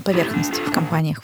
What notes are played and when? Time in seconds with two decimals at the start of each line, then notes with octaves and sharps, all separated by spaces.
0.14 A3 E4 G4
0.34 D4
0.52 D4 F4 A4
0.72 A#2